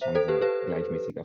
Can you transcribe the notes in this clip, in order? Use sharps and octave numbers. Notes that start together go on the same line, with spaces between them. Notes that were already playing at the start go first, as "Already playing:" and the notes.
C5 E5
A4 C5
G4 B4
G4 B4